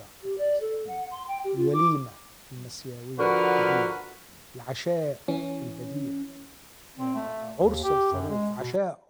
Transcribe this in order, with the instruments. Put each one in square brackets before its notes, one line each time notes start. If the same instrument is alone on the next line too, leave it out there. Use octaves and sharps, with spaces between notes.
[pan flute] G4
D5
A4
F#5
C6
G5
G4
F4
D6
[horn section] D3 F3 F#4 A#4 B4
[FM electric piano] E3 C#4
[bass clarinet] C4
A3
D#2
G4
F#2
G#3
B2